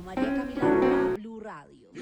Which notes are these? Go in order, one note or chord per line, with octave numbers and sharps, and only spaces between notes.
C4
C#4
C#4
B2 F#3 A3 D4
C#4
C4
C#4